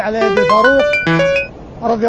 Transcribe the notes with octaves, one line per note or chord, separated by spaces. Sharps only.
G4
B4
C6
F#6
D5
D7
E3
C#5
D#7